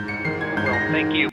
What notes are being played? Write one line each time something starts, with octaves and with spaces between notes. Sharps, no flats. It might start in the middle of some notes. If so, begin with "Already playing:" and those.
Already playing: G#2 G6
C#7
D#3 C7
G#6
G#2 G6
C7
A#6
D#3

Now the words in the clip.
Oh, well, thank you.